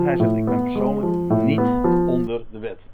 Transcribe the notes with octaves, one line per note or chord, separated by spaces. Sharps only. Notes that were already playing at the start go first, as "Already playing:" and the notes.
Already playing: F3
A2
B3
G#3
F3
A2
B3
F3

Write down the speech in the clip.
Hij zegt: Ik ben persoonlijk niet onder de wet.